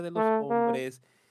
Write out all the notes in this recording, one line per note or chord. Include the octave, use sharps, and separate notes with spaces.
A3
A#3